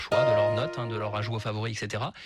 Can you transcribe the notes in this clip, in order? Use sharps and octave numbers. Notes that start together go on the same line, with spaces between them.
F4 A#4 D#5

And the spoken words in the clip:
choix, de leurs notes, hein, de leur ajout aux favoris, etc.